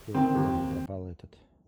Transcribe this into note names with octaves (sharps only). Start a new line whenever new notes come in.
D#3 C4
D#2
D#2